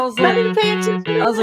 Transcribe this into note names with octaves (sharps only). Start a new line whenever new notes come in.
F#3
F#3
E3